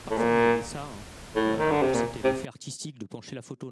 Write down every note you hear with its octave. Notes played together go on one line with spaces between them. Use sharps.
A2
A#2
A2
D#3
D3
C3
A#2
C3